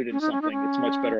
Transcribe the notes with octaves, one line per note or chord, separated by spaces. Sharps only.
C#4
D#4
C#4
D#4
C#4